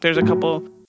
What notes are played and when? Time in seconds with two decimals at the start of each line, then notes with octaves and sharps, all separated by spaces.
0.15 F#3
0.22 A2
0.28 F#3